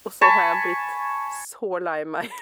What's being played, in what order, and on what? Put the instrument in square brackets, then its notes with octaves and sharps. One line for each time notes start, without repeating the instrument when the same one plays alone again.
[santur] G#5 A5 B5 C#6